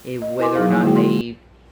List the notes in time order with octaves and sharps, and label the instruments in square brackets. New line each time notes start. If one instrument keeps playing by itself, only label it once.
[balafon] D#5
E4 A#4 D#5 G#5 C6 D6
F#3 D#4 G#4 F5
F3 A#3 E4 C#5 G#5
D3 G#3 E4 F#4 G#4 G5
F#4 C6